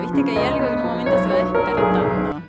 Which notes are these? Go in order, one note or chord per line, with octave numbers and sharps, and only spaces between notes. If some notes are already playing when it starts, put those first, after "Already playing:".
Already playing: F3 B3
C#3
C#2 D#5
B3
F3
B1 C#5
F#3 C#5
A#2 A#4
B1 G#4
B1